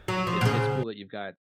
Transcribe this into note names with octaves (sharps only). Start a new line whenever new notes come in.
F#3
F3
B2
C#3